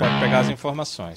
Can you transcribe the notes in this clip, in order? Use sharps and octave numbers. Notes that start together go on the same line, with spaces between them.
C#2